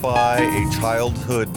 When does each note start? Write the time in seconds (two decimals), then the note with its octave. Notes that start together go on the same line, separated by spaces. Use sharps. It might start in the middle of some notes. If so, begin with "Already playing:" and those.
0.16 G#5
0.38 D#4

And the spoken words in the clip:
by a childhood